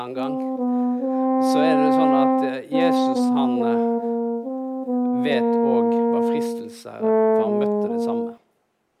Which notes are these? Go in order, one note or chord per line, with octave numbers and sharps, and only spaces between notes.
C4
B3
C4
C4
B3
A#3
A#3
C4
B3
A#3
A3
G#3
A#3